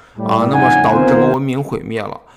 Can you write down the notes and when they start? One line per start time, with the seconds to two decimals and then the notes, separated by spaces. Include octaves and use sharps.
0.18 A2 G3
0.52 F2 C#3 D#4 F#5 G#5
0.91 D#3 B3 C4 F4 A#4 C5